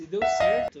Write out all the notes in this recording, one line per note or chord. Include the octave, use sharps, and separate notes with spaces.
E5 F#5
D#5 F5